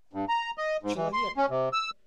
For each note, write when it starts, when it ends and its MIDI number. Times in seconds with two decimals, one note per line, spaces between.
0.13 0.25 43
0.29 0.51 82
0.58 0.77 75
0.83 0.93 44
0.97 1.09 52
1.13 1.32 84
1.37 1.46 61
1.50 1.69 48
1.73 1.90 88